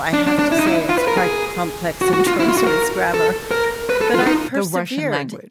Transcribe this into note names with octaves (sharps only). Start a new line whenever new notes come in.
D4
D4
D4
E4
D#4
E4
F4
B4
A#4
G#4
F#4
F#4
F4
E4
F4
F#4
A#4
A4
A#4
B4
A4
F4
D#4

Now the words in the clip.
I have to say. It's quite complex in terms of its grammar. But The- I persevered.